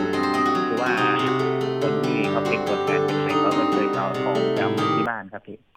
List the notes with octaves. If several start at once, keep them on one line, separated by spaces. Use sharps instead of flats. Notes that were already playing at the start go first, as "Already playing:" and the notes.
Already playing: G2 F#3 A3 A4
C4 D#5
C5
C4 D#5
F#4
F#3
C4
F#4
C3 D#4
C3
F#4
A3
A3
D3
G3
G2 G4
C4 F#4
G2 G4
D3 A4
D3 G4
D3 D#4
C4 D#4
G3 F#4
C3
C3
A3
A2
D#3 G4